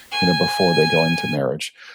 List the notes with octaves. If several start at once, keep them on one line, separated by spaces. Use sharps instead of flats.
G#5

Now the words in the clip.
you know, before they go into marriage.